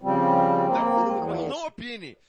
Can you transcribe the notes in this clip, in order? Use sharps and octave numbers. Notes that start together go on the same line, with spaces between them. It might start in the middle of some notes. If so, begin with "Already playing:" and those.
C#3 F3 G3 C4
A#3 C4
E2